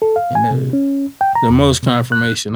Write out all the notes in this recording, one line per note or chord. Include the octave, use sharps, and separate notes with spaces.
A4
F5
G#5
C3
C#4
G5
A#5
E2
B2
F#6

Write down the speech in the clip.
and the the most confirmation